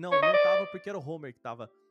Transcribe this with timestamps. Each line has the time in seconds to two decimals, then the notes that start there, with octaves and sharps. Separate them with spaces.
0.12 C#5
0.23 D#5
0.34 D5